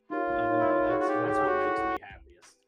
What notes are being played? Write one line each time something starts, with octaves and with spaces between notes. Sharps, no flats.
D#4 F4 G4 A#4 C#5
A#3
D#4 G4 A#4 C#5
E4
D#4 F4
F#4 G#4 C#5
F#4
D#4 G4
G4 G#4 C#5
C#4 F#4
E4 A4